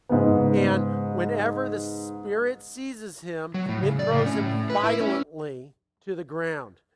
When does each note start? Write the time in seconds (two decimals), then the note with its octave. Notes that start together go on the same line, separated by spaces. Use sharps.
0.09 G#2 C#3 B3
3.54 F#3
3.69 A2
3.82 C#3
3.99 D5
4.11 A2
4.26 C#4
4.38 A2
4.70 B4
4.83 E4
5.00 C#4